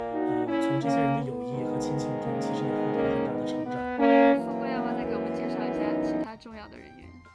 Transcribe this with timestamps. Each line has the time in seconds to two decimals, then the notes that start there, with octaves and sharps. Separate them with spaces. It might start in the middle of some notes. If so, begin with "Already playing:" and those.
Already playing: A#2 A#3
0.12 D#4 F#4
0.47 C#4 E4
0.82 A#3 C#4
1.17 B3
1.52 G#2 D#3 G#3
2.23 A#3 C#4
2.58 B3
2.93 A#3 C#4
3.28 B3 D#4
3.64 B3
3.98 A#3 C#4
4.34 F#2 E3 A#3
4.70 B3
5.04 A#3
5.39 B3
5.74 B3 D#4